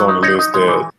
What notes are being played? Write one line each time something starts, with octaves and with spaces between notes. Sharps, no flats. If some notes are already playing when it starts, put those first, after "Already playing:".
Already playing: F#3
D#4
D#4 C#5
D#4
G#3 C#5
E3 G#5